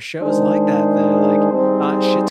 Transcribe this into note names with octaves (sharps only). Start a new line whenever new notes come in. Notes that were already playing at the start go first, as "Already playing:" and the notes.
D#3 G#3 D4 G#4 C5
G3 C4 D#4 G#4 C5